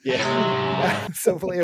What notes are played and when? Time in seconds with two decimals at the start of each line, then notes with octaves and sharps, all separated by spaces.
0.11 A3
0.19 A2
0.23 C3 G#3
0.37 F#3
0.51 G#2
0.66 F#2
0.74 C3
0.79 G#2 C#3